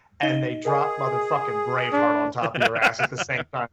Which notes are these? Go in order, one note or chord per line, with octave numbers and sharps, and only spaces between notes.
D#4 D#5 G7
G#4 A#4 D#5 G#5
D4